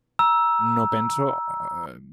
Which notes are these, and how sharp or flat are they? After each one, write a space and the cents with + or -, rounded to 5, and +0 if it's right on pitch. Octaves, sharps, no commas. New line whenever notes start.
A#5 +25 E6 +0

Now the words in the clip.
no penso, eh,